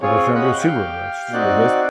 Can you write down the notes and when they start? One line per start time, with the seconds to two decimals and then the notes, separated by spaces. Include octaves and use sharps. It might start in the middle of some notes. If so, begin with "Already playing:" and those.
0.02 C4 F4 G#4 C#5
0.35 C#5 D#5 F#5 B5 F#6
0.57 G4 F5 G5
1.33 C4 D#4 F#4 D5 F#6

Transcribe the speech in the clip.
Tako da sam ja bio siguran da će se to desiti.